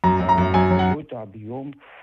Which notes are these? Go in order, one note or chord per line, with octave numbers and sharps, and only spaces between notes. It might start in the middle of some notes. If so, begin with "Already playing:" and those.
F#2 A#5
F#2
A#5
F#2
F#2 G#5
F#3
F#5